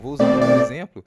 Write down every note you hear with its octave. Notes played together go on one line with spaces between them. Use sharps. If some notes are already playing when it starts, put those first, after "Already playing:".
B2 A3 C4 D5
D5